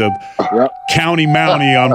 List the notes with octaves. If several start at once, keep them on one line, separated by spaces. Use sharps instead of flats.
G5
F#5
G5
F#5
G5
F#5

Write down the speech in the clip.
a Yep. county mountie on